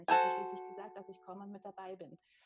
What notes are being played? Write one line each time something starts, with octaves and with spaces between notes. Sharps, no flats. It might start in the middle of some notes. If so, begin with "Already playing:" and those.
F#4 A4 C5 G#5